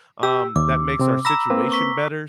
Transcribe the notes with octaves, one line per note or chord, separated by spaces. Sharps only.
G4 E6
D#2 D6
C3 C4
A#5 B5 E6 A#6
A#3 C4 B4
C#6 B6